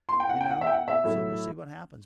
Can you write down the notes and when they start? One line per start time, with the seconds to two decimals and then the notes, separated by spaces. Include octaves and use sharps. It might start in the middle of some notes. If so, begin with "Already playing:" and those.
0.09 C6
0.20 G5
0.29 F#5
0.41 G5
0.51 F#5
0.61 E5
0.67 G5
0.73 F#5
0.88 E5
1.04 A2 F#3 A3 E4